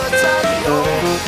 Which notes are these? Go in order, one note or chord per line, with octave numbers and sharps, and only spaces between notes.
C5
E5
D3
D#3
F3